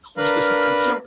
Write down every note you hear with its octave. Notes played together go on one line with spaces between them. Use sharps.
D4 A#4 B4 F5 A#5 B5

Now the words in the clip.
justo esa canción. O